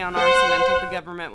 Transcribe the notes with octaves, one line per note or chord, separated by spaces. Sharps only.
C5 F#5